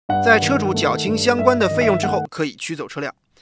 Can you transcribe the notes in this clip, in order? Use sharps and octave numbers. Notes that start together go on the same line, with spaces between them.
G2 F#5
D#3
A3
G2
G2 E5
D#5
D#3
E5
A3 F#5